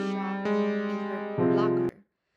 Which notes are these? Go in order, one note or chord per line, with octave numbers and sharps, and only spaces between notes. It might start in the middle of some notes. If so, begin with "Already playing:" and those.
Already playing: G3 G#3 C4 D#4 G4
G#3
C3 F3 G#3 C4 F4